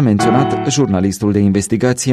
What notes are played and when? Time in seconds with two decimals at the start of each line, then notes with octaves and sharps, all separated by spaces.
0.19 A2 F#3 F#5